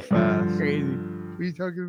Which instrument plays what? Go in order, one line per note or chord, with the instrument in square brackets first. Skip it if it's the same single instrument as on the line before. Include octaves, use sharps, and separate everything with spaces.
[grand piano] G2 D3 F3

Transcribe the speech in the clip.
fast. Crazy. What are you talking to